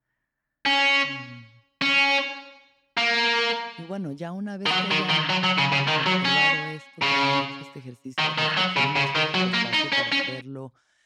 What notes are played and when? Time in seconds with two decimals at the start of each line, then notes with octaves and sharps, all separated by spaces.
0.66 C#4
1.82 C#4
2.98 A#3
4.66 D#3
4.71 F#3
4.91 D#3
5.09 D#3
5.29 F#3
5.43 F#3
5.58 C#3
5.72 C#3
5.87 D#3
6.06 F#3
6.25 C#4
7.03 C#3
8.19 D#3
8.38 D#3
8.57 F#3
8.77 C#3
8.96 C#3
9.16 D#3
9.35 F#3
9.54 A#3
9.73 D#4
9.92 C#4
10.12 C#4